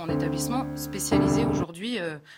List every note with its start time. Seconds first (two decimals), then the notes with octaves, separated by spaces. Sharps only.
0.08 D2 D3 C4
1.11 E1 D2 C3 G3 D4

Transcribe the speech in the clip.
en établissement spécialisé aujourd'hui euh,